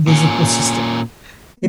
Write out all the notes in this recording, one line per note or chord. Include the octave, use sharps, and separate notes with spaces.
A#2 C#4